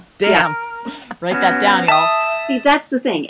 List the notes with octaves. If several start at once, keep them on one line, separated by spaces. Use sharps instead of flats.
A#4
B3 C#4 F#4
E5 A5 D#6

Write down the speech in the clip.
Damn. Write that down, y'all. See, that's the thing.